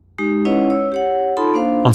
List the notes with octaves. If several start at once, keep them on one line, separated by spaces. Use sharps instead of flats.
G#3 D#4 G4
C#4 E4 B4 C#5 D#5 F#5
C#5 E6
G4 C#5 F#5
D#4 F4 A4 A5 B5 C6
A#3 D4 C5 F5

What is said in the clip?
On